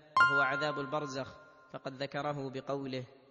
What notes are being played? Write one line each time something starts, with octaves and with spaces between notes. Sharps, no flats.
C6 F6